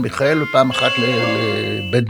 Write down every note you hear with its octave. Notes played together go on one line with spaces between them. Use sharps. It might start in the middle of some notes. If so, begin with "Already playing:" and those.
F4
C4 C#5 F5 C7 E7 F#7
E4 D5 D6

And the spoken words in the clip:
מיכאל ופעם אחת לבית